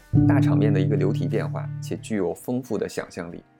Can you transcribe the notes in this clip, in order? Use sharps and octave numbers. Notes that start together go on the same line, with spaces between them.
A2 D3 D4